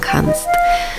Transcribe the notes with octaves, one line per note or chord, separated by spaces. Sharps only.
G5
D#5
F5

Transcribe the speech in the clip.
kannst,